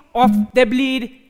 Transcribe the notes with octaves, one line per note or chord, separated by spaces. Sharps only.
G#3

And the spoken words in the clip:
at det blir